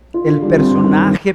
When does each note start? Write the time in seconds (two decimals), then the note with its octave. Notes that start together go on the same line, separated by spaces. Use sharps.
0.14 F4
0.28 D3
0.42 G3
0.56 C4
0.69 G2
0.83 D#3